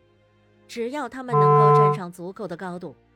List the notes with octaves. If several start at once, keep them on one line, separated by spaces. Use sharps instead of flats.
D3